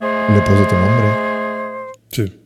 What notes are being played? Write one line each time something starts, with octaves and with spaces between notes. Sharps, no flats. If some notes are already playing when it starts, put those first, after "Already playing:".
G#3 A3 G#4 C5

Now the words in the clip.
le puso otro nombre. Sí.